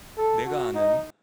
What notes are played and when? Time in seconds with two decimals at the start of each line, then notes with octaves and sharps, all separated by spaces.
0.18 A4
0.46 F#4
0.75 D#4